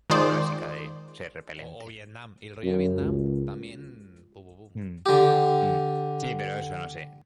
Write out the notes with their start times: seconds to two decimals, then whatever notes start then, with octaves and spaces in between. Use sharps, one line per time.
0.10 D#3 G#3 F4 G#4 C5 D5
2.63 F#2
2.97 C#2
5.06 D3 G4